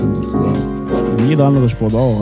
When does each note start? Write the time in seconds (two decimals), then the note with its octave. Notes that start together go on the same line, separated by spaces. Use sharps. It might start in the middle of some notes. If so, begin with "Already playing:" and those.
Already playing: A#2 G#3 C#4 F#4
0.34 C#3 G#3 F#4
0.91 A#2 G#3 C#4 F#4 A#4